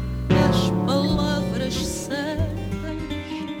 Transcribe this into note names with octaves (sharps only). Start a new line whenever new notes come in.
A2 D3 F3 F#3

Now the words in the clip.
as palavras certas